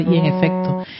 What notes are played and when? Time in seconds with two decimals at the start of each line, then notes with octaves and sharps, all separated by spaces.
0.06 E3
0.15 F#3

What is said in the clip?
y en efecto,